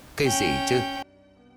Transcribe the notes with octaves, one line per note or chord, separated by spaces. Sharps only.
C#4 G5